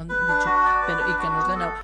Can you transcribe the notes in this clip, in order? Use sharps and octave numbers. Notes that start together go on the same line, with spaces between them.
B4
D4
F#4
D5
B4
D4
F#4
B3
A4